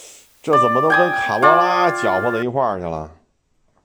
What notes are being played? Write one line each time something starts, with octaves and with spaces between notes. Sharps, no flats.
D5
G5 G#5 D#6
F4 D5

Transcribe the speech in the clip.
这怎么都跟卡罗拉搅和在一块儿去了？